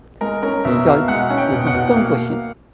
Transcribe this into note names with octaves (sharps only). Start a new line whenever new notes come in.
G#3 A#4
C#4 A#4
B2 E5
B2 F5
G#3 F#5
C#4
G5
B2
F#5
B2
A#3 F5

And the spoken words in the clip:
比较有种征服性、